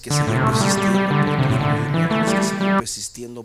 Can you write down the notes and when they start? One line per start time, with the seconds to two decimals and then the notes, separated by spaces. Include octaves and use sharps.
0.10 D3
0.27 A2
0.36 C3
0.44 A3
0.61 G3
0.78 G3
0.94 G3
1.10 D3
1.27 D3
1.39 C3
1.50 A2
1.61 D3
1.94 E3
2.11 A3
2.27 G3
2.61 G3